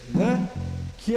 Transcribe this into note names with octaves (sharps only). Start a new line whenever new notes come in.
E3 F#3 G#3 B3
F1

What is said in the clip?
né? Que